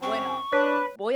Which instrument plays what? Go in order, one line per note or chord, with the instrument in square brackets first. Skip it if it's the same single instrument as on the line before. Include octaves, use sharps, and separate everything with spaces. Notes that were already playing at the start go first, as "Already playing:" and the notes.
[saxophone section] F#2 C#3 C4 [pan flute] C#6
[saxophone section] D4 [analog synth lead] B4 [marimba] C#5